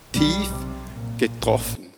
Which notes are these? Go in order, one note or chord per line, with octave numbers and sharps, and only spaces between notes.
B1 G3
C3
A#2
A1 A#2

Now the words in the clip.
tief getroffen,